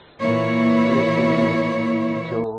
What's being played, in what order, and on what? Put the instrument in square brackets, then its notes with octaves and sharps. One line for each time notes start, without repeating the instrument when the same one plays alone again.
[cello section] A#2 E3 A#3 E4 C#5